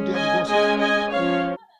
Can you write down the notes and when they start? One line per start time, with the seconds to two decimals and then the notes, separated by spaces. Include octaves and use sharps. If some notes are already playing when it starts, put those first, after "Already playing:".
Already playing: G#3 C#4
0.17 D#5 G#5
0.49 G#3 C#4 D#5 G#5
0.81 D#5 G#5
1.14 F3 C#4 C#5 F5